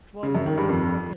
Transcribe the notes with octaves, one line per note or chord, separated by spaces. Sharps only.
C#3
F#2
D#3
G2
F2